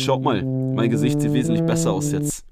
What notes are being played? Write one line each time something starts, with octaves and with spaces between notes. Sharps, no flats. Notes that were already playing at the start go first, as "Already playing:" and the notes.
Already playing: C3
C3
D3
E3
D3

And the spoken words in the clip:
schaut mal, mein Gesicht sieht wesentlich besser aus jetzt.